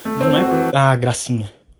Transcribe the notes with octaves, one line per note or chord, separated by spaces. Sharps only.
A3
C4
F#4
E3